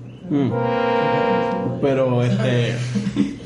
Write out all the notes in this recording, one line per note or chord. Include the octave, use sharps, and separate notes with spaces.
A#3 C4 A#4 B4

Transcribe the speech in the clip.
Mm. Eso por ahí. Pero este.